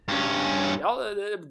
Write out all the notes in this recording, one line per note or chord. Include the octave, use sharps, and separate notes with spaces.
G2 C#4